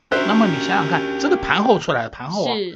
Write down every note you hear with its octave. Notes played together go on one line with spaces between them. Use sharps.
C#4 D4 F#4 G4 A#4 C5 E5 F#6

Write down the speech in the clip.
那么你想想看，这是盘后出来的盘后啊，